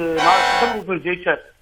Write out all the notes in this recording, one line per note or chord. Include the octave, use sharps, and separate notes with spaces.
A3 C4 C#4 B4 F#5 G5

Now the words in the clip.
சட்டமன்ற உறுப்பினர் ஜெயிச்சார்.